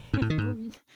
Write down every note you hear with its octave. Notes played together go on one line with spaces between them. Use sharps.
G#2
A2
D#3
G#2